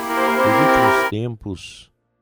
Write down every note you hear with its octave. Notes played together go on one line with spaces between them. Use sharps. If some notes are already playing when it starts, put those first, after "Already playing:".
Already playing: A#3 E4 G4
A#4
C5
A#4
C4 E4 G4 C5
A#4
A#4
A#4